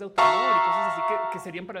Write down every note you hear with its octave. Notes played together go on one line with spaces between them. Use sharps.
F#4 E5 F5 A5 A#5 C#6